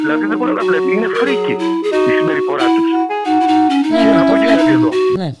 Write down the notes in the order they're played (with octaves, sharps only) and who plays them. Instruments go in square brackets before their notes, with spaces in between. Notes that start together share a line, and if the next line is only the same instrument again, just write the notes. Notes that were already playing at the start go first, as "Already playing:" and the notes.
Already playing: [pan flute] D#4
[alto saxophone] A#3
F#3
F#3
[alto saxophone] F#3 [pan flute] F#4
[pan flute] A#4
[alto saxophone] F#3 [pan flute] G#4
[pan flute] E4
G#4
[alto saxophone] D#4 [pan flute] F#4
[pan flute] E4 [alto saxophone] F#4
[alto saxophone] F#4
G#4
[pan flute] D#4 [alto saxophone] F#4
[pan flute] E4
D#4
C#4
D#4
[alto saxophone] E4
[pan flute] C#4
C#4
D#4
F#4